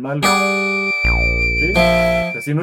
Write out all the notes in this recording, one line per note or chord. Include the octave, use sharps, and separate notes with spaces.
G3 G#4 D5 F#5 D7
A#1
F3 E5